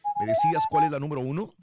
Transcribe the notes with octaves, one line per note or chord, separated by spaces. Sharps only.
G#5
G#5
E5
G#5
A5
G#5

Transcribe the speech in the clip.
¿me decías cuál es la número uno?